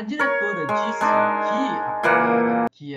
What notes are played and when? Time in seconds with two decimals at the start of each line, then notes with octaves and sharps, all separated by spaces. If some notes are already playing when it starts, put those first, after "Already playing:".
0.19 A#4 C#5
0.69 G#3
1.01 G#3 D4 D#4
2.03 A#2 E3 A#3 F#5